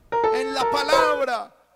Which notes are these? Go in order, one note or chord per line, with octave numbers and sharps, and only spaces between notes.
A#4
A4
A#4
C5
B4